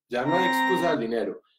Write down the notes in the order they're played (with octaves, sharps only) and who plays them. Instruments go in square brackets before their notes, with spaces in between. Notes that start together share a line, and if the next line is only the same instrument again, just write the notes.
[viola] C4 A#5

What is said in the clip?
Ya no hay excusa al dinero.